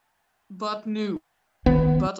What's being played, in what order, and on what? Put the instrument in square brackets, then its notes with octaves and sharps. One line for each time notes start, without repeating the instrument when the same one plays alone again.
[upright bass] D#3 [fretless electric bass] B3